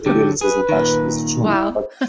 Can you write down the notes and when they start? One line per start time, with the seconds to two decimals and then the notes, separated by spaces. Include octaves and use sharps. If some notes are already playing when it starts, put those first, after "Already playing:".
0.06 D3 F#3 G4
0.41 G#4 B4
0.69 A#2 D#3
1.42 E4